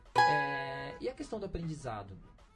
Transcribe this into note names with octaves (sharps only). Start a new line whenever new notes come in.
B4 G#5